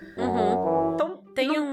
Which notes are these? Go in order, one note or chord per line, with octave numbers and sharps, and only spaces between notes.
F#2
E3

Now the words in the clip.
Uhum. Então tem não um...